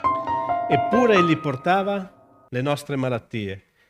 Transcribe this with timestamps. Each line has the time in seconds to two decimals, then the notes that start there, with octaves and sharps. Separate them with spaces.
0.04 C6
0.27 A#5
0.49 F5
0.72 F5
0.93 C5
1.16 D#6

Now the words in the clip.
Eppure egli portava le nostre malattie